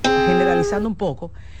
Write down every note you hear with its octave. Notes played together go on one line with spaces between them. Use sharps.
C4 G#4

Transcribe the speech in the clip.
generalizando un poco.